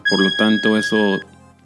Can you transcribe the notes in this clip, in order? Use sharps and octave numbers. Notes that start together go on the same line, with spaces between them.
G#6